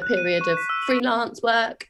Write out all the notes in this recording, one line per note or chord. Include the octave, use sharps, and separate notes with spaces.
F#6
D#7
C#6
B6
E6
F#7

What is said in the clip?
period of freelance work.